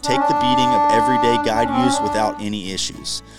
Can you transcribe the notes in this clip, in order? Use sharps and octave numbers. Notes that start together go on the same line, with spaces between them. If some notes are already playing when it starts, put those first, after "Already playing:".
D4
C#4
D4
D4
C#4
C4
C#4
D4